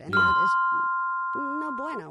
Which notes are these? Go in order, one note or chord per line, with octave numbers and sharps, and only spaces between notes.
C6 F6